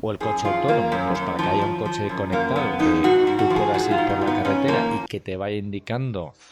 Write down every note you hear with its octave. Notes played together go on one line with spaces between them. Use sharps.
F#2 G#4
F3 F4
F#2 A#3
F#2
F#2
F3
F3
F3
F#2
F#2 A#3
F#2 B3
F#2 D#4
G#2 F#4
G#2
F#4
F3
G#4
G#2 F#4
F4
G#2
D#4
G#2
B3
G#2 C#4
F3 A#3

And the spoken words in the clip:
O el coche autónomo, pues para que haya un coche conectado, que tú puedas ir por la carretera y que te vaya indicando